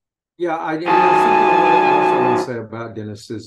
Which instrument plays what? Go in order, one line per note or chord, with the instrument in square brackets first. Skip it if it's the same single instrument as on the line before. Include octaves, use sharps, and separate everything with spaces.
[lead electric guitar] D#3 F#3 [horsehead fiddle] G#5 A5